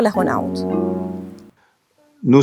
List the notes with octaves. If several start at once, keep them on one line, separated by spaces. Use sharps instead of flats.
F#2 A#3 C4 G#4
G#3 D#4 F4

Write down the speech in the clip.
له ونعود. Nous